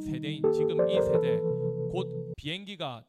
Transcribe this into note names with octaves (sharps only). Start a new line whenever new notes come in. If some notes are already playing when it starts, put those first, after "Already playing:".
Already playing: G3 D#4
D#3
A#3 G4 A4
F3 C5 D5
A#4 C5
E3 A4 B4
C3